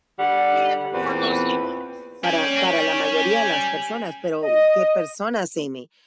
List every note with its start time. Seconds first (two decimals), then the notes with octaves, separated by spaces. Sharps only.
0.19 D3 G3 F#5
0.92 E2 A#2 B3 C4
2.24 C#4 G4 D5 G#5
4.43 D#5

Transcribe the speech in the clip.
I mean, for most people, yes. Para, para la mayoría de las personas, pero ¿qué personas, Amy?